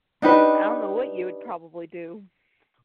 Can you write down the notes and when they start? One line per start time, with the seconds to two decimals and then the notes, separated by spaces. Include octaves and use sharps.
0.22 D4 D#4 G4 B4